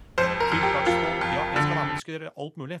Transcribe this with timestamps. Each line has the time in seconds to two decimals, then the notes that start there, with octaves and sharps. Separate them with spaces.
0.18 F2 C5
0.40 A#4
0.52 F2
0.63 G4
0.86 F2 F4
1.21 F2
1.56 D3